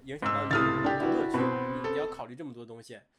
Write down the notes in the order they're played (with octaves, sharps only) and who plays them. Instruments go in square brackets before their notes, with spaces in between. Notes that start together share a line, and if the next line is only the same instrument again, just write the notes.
[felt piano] G#2 E6
[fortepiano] C#2 A2 C3 [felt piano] D#6 F6 A6
[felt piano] D4 G4
[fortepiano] E4 F#4 B4
[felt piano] B2 [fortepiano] C4 B4
[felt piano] A4